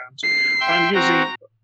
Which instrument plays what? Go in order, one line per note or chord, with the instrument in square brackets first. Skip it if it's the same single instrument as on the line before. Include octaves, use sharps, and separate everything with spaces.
[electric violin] C7
[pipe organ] E5 G5 C6
[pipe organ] C4 F#4 [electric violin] A#5